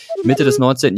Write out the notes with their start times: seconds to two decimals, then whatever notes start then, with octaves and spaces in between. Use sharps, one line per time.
0.10 E5
0.16 G4
0.23 E4
0.30 F5
0.37 G#4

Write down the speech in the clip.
Mitte des 19.